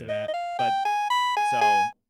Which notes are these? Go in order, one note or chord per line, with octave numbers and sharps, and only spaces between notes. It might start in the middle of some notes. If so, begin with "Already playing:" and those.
D#5
D#5
F5
G5
G#5
B5
G#5
G#5